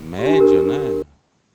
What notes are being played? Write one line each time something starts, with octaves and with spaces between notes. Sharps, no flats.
G4
D4
G4
A#4